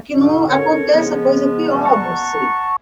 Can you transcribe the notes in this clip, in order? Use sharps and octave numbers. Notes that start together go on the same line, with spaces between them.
F2 G#2 B2 D3
C4 A4 A#4 C#5
C#3 F3 G#3 B3
B2 E3 G3 A3 A#3 C#4
F#5 A5 A#5 C#6